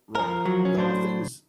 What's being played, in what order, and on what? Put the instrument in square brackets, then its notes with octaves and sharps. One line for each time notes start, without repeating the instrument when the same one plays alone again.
[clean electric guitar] F3 A#4
[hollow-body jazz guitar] F#3
[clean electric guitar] C#4
A2 D4 C5